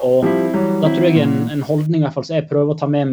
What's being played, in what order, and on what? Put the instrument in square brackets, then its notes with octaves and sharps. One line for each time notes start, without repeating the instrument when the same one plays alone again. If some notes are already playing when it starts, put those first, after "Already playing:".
[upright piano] F3 G3 [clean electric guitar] C4 E4
[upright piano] E3 F#3 [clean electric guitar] G3
[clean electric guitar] C4 E4
A#2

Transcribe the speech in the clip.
og Da tror jeg en, en holdning i hvert fall, som jeg prøver å ta med